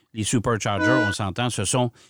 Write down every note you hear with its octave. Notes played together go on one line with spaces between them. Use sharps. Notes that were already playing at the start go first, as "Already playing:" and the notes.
D#4 B4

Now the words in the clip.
Les superchargers, on s'entend, ce sont